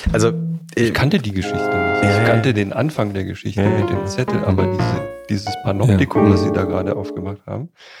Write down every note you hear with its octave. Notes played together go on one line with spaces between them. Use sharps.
E3
G#2 C3 G#3 F5
F#3
F4
G3
G#3
F#3
A#1
C#5
F#5
A3 D4 D#4 G4 G#4 D5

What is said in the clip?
Also äh, Ich kannte die Geschichte nicht. Ja, ich ja, kannte ja. den Anfang der Geschichte Ja, ja, mit dem genau. Zettel, aber diese, dieses Panoptikum, Ja. was Mhm. Sie da gerade aufgemacht haben,